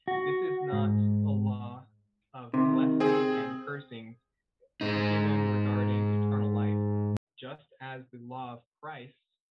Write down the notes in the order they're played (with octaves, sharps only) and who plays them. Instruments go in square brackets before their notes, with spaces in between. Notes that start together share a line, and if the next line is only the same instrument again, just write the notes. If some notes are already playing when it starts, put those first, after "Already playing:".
[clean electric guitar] F#4
G#2
[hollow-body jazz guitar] C3 [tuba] D#3
[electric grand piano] C4 G#4
[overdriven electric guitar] G#2 D#4